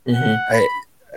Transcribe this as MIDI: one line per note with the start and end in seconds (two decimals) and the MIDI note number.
0.15 0.52 78
0.54 0.79 83